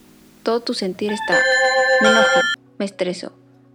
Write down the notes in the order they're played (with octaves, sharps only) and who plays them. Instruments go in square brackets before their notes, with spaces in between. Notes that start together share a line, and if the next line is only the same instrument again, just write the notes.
[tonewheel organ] A5
[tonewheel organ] C5 G5 [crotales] A6
[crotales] A6
F6 G7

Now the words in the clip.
todo tu sentir está, me enojo, me estreso,